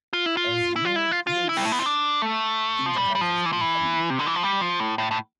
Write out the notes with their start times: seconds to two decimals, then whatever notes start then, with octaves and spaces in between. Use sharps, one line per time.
0.13 F4
0.26 E4
0.37 F4
0.76 E4
0.85 F4
0.96 E4
1.11 F4
1.27 F4
1.49 E4
1.57 G3
1.65 A3
1.72 B3
1.79 C4
1.86 D4
2.22 A3
2.86 F3
2.96 G3
3.15 G3
3.21 F3
3.46 E3
3.53 F3
3.61 E3
4.10 C3
4.19 D3
4.27 E3
4.35 F3
4.43 G3
4.61 F3
4.80 A2
4.98 A2
5.11 A2